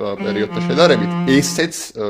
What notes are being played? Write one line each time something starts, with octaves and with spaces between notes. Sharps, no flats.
G3
F3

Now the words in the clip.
პერიოდთან შედარებით ესეც